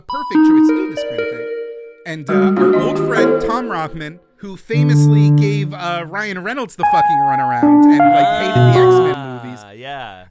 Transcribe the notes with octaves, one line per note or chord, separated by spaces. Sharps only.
B5
D#4
A#4
D5
A#4
G3 G#3 F#4
A#3 D4 F4 F#4
D#3 F4 D#5
G4
B3 E4 A4 C5 C#5
D3
G#5
D4
F5
B2
F#4